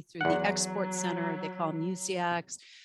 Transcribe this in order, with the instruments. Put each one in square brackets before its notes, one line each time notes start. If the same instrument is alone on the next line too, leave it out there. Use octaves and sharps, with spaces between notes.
[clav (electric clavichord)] E2 F#5 [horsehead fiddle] F#3